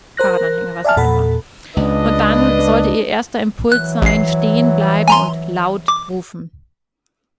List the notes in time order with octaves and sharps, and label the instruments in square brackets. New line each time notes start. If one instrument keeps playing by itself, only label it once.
[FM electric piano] A#4 C5 F#6 A#6
D5 E5 G#5 A5 F6
E2 A#2 A4 F#5 B5
[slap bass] C#2 [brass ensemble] D4 B4 D#5
[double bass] E3 F#3 [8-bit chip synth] F#6
[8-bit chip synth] A1 C7
G#5 A#5 C6
D6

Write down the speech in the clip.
Fahrradanhänger, was auch immer. Und dann sollte ihr erster Impuls sein, stehen bleiben und laut rufen.